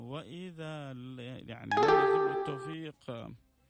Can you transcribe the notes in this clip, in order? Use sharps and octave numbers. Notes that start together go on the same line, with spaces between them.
G#5
G#4
A4
G4